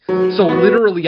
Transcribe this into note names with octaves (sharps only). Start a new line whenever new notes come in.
F#3
B3 F#4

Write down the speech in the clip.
So literally